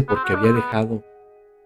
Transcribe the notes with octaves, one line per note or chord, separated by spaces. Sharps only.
B3
C4
F#4
D4
C4
B3